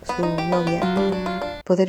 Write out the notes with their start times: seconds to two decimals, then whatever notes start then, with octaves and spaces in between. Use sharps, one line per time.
0.09 B3
0.23 D#4
0.38 G4
0.52 B3
0.67 G4
0.82 F#3 F4
0.96 G3 D4
1.09 F#3 D4
1.26 F4
1.42 D4